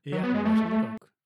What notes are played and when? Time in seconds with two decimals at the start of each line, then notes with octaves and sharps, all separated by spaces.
0.12 F#3
0.23 B3
0.34 G#3
0.45 A3